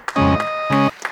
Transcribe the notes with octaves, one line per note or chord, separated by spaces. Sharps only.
F2 C#3 G#3 C#4 D#5
C#3 G#3 C#4